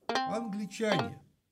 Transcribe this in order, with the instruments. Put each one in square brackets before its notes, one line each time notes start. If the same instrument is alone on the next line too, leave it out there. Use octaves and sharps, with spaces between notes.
[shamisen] A#3
C4
C4
A#3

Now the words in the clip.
англичане,